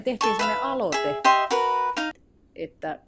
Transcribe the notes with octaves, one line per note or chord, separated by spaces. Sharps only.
A4 A5 C#6
B4 E5 F5
G#4 E5
G4 D#5 E5 C6
F#4 A#4 B4
D#4 F5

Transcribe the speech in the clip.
tehtiin sellainen aloite, että,